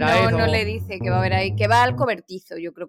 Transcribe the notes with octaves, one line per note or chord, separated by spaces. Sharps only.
G#2
A#2
F2
F#2
A#2
G#2
F#2
G#2
B2